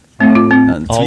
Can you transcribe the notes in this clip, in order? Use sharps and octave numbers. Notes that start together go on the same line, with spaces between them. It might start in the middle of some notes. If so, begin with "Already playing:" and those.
A2 C4
F4
C4